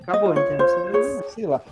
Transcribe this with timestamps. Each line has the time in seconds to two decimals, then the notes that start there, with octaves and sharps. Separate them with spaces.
0.14 D#5
0.26 F4
0.36 C#5
0.59 F4 C5
0.93 G#4 C#5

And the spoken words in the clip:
Acabou, Nintendo. Não nada. Sei lá.